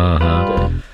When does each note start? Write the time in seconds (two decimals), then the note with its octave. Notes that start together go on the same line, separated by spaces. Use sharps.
0.21 G3 F4 B4
0.57 E1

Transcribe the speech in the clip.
嗯，对。